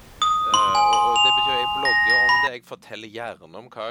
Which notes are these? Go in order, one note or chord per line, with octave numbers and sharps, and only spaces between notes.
D#6
C6
G#5
C6
F7
A#6
A#6
B5